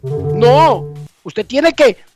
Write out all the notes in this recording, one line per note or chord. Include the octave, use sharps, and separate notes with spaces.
C3
D3
F#2
D3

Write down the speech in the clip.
No, usted tiene que,